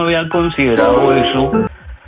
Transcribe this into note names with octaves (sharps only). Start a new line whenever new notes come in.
F#6
G#5 E6
C#4 D4 B4 C#5 D#5
F4 G4 G#4 F5 C#6
A1 A2 E3 F#3 A4 E6